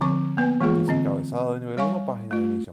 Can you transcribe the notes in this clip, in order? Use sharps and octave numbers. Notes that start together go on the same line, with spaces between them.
D3 F3 C4 C#6
A#3 B3 B4 G#5
E3 G#3 A#3 F4 G#4
D3 C4 D#5
G3 C#5 F5 G#5 C#6
A3 F4